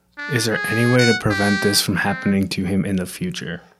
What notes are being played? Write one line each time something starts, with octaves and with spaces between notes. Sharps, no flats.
D4
G#4
F#5
G4
C4